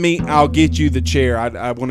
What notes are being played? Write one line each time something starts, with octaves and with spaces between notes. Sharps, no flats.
E2 A#3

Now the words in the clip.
me. I'll get you the chair. I, I want